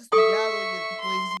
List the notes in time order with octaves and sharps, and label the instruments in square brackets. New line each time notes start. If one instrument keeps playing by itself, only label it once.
[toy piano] A4 D#6 [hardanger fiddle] E5 C#6
[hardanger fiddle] C6